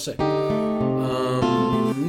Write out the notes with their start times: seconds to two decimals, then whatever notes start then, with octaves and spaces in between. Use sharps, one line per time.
0.19 D3 D#4 G4
0.50 A3
0.81 C3
1.12 C3
1.41 A3 F4 A4
1.73 A3